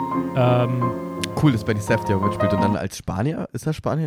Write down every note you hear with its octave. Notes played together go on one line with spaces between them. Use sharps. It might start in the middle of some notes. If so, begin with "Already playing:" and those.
Already playing: F2 C#3 F3 A#5 C6
F2 C#3 F3 C6
F#2 F3
F#2 F3 C6
G#2 F3
G#2 F3
G#2 F3 A#5
A#5
G#2 F3 C6
D#5
A#2 A#5